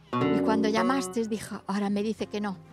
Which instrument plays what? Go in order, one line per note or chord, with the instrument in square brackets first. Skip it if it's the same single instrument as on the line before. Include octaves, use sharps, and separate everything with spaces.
[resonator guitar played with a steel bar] B2
[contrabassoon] F#2 [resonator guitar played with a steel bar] D3
[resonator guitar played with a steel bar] F#3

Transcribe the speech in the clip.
Y cuando llamaste, dijo, ahora me dice que no.